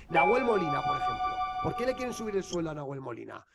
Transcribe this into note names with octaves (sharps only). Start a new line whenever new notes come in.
C#5 F#5 G#5 D6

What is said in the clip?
Nahuel Molina, por ejemplo. ¿Por qué le quieren subir el sueldo a Nahuel Molina?